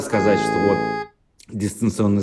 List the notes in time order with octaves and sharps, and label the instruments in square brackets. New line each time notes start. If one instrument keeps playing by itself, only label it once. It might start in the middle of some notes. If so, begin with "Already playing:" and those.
[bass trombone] A1 [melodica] G#4